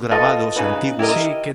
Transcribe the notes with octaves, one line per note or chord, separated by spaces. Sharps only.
F4 A4 B4 D#5
C#3 D#4 B4
E4 G4 A#4 D#5